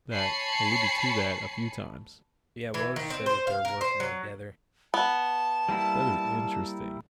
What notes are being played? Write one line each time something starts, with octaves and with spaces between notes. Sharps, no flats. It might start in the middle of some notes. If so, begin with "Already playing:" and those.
C#5 G#5 A5 B5 C7 C#7
E3
D#3
C4
C5
F5
A#4
C5
F#3
B3 A5
G3 A#3 E4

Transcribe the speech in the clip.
that alluded to that a few times. Yeah. Woj said that they're working together. That is interesting.